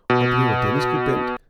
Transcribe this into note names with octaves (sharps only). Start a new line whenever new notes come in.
B2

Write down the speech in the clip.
oplever denne skribent,